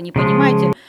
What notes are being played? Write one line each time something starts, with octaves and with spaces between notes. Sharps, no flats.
C#3 F3 G#3